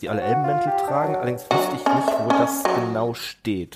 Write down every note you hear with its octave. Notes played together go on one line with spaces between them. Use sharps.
F3
F#4
F4
G4
D4
F#3
G2
F#3 D4 F#4
C#4
E5
C#4
F#3